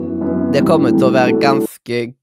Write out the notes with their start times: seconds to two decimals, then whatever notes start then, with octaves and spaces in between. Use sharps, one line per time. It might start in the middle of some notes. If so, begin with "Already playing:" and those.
Already playing: F#2 E3 B3 F#4
0.21 F#2 E3 B3 F#4
0.56 A2 E3 G3 D4
0.90 A2 E3 G3 D4
1.25 A2 G3 D4 F#4 A4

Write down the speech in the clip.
det kommer til å være ganske